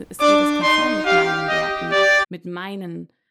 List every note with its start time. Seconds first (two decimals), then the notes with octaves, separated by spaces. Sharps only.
0.20 D4 D6
0.63 D#4 C6
1.06 G4 F5
1.48 D#5
1.91 G4 D5